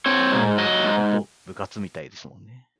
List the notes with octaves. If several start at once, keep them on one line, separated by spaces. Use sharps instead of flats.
C4 C#5
G#2
F#3 D#5
G#2